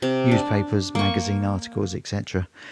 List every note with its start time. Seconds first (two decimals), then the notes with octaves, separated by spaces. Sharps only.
0.02 C3
0.31 D4
0.95 A#3 C#6